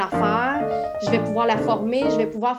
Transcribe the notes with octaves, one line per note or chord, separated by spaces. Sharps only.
G2 F3 A#3 D4 F5
F5
D3 A3 D4 D#5
F5
D#5
D#5
A#2 F3 A3 D4 D5
C3 D#3 A3 D4 C5
D#3 A3 D#4 A#4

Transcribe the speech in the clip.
affaire, je vais pouvoir la former, je vais pouvoir.